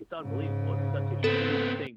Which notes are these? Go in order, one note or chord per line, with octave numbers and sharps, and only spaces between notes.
G#2 C#3
B3 C4 A4